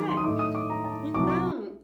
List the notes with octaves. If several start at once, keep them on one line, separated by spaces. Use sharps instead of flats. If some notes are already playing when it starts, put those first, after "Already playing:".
Already playing: D#3 F#3 D6
C6
D#6
A2 A3 D#4 D6
D#6
D6
A#5
A5
C2 C3 F#3 D6
D6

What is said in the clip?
Não é? Então,